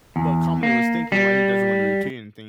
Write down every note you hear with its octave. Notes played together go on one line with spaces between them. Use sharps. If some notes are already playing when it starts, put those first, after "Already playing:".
E2
A#3
G3